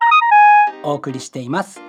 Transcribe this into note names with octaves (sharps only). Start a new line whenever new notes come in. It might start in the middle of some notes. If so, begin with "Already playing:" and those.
A#5
D#6
A#5
G#5